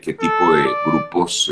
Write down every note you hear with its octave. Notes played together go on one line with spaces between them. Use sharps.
A4
D5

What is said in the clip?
qué tipo de grupos